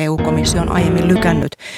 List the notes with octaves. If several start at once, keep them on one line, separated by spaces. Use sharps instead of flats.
F2 D#3 A#3
G#1 D#2
D2 G#2 F#3
F#1 A3